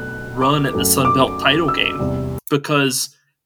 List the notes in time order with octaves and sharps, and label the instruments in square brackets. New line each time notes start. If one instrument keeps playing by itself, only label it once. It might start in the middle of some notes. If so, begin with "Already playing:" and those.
Already playing: [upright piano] B2 F#3 A3 F#6
D6
F#2 F#3 A3
D6
E6
E2 C3 G3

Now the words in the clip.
run at the Sun Belt title game because